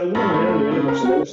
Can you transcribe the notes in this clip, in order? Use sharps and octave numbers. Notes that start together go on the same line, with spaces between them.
G2
A3
A3
C#3
A#4
F#4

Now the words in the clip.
alguna manera a nivel emocional es